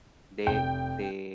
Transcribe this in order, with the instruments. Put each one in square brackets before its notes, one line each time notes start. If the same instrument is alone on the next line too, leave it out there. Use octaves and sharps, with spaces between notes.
[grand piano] F1 [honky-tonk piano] G5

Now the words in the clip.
de,